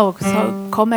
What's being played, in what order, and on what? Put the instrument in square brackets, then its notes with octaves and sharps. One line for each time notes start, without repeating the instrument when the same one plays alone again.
[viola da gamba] G3